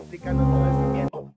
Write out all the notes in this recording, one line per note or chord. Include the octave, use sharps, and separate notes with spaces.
C#2 C#3 C4